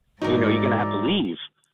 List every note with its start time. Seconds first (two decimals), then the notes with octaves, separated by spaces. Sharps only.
0.22 G#2 E3 F#3 D#4 A#4 D5 E5 A#5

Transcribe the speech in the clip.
you know you're going to have to leave.